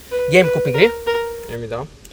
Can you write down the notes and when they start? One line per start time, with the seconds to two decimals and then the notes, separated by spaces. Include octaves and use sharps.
0.11 B4
0.43 B4
0.74 A#4
1.07 A#4